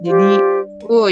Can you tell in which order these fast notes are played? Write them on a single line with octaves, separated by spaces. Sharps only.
F4 C5 G4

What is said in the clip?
jadi Oh